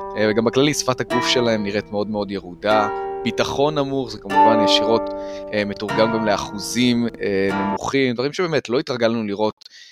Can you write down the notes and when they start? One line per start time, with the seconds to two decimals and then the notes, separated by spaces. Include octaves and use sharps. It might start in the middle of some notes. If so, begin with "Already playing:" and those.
Already playing: G3
1.10 E3 A#3 E4 A#4
2.70 G3 C#4 G4 A#4
4.30 G3 D4 A4
5.88 C#3 E3 A#3 E4 A#4
7.49 A2 E3 A#3 D4